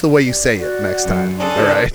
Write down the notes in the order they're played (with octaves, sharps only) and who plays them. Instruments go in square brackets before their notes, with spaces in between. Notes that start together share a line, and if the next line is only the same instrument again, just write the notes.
[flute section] G4 D5
F#4 D5 F#5
[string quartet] F#2
[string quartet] C#3 G#4 A4 [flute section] D4 C6